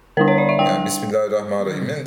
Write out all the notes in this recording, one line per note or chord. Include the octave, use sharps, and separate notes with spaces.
D3 G3 D4 A#4
C#5
D5
E5
G3 D4 G5